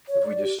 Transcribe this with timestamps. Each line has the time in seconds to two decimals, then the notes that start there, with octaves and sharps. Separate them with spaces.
0.08 C#5
0.23 D5
0.38 G4